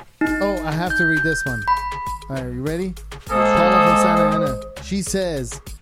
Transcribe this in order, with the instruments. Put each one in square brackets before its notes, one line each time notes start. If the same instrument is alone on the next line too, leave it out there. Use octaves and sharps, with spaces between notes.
[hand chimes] D#4
G6
B5
[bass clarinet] G#3 [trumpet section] A#3 G#4 A4 [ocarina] C5 [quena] D#6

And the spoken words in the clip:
oh, I have to read this one. All right, you ready? Yes, sir. Paula from Santa Ana. She says,